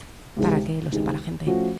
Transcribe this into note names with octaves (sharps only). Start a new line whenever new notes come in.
C#2 C3 D#3 G#3
C#2 C3 D#3 G#3
F3 A3 C#4 F#4